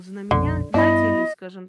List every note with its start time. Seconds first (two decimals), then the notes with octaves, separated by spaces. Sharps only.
0.31 A#1 F2 B2 D3
0.74 G2 B3 D4 E4 D#5 B5